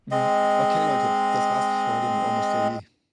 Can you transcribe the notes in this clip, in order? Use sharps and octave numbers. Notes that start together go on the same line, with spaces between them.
G#3 C4 D#5